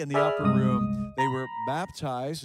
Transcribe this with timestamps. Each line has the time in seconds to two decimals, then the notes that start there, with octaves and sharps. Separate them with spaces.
0.14 G#4 D5 E5 B5 D#6 F6
0.42 G1 C2 G#3 D#5 D#6
1.18 A#5 B5